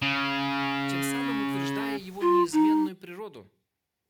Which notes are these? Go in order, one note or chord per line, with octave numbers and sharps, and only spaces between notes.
C#3
F4
D#4